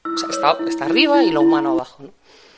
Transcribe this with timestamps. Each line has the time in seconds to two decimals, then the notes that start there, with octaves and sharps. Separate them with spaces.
0.05 E4 E6
0.17 D#6
0.30 C#5 E6
0.59 E4
0.86 E4
1.14 E4
1.40 E4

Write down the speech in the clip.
está, arriba y lo humano abajo.